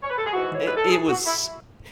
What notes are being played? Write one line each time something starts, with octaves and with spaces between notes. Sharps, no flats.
C#5
B4
A4
G#4
G#2 E3 F#4
C#5
B4
A4
G#4
F#4
E4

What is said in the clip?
it, it was